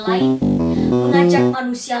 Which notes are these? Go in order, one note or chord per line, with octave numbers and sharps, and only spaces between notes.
F#3
C3
G1
E2
E1
B2
F3
B2